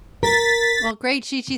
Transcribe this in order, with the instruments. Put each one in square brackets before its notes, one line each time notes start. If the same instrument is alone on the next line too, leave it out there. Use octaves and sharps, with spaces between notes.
[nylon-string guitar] A#4 [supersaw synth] A6 B6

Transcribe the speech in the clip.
Well, great, Gigi.